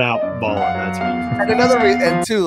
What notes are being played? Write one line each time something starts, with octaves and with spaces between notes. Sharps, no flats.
D#5
F#2 D5
F#2
F#5
F5
F#3
E2 F5
E2
F#5
E2 F5
F#5
E2 F5
F3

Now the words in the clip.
out balling." That's what you. Would do. And another re- and two,